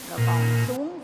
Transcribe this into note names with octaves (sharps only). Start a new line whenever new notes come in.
A#2